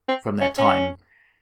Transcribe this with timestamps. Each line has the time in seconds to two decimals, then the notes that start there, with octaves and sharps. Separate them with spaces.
0.08 C4
0.41 C#4
0.58 C#4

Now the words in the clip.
from their time